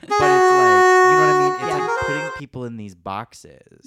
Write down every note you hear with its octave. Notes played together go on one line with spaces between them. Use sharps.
G#4
F#4
G#4
F#4
G#4
A#4
C5